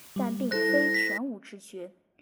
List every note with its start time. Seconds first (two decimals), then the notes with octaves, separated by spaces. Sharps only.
0.16 G3
0.51 E4 A4 C5 F#6 A#6
0.94 B6